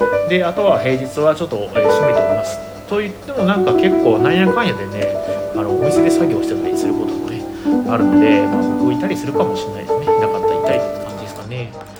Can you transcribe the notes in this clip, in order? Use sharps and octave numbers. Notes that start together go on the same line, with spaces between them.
B4
D5
D5
E5
D5
A4
B4
D5
E5
E5
D5
F#4
F#4
E4
E4
F#4
B4
D5
E5
D5
E4
F#4
D5
F#4
E4
F#4
E4
D4
E4
D4
B3
B3
D4
D4
D4
B3
D4
A4
A4
A4
A4
E5
D5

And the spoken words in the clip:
で、あとは平日はちょっと、えー、閉めております。と言ってもなんか結構なんやかんやでね、あの、お店で作業してたりすることもね、あるので、まあ、僕いたりするかもしれないですね。いなかったらいたりって感じですかね。